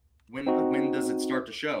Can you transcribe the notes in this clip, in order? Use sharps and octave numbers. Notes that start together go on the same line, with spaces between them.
C4 D#4 F#4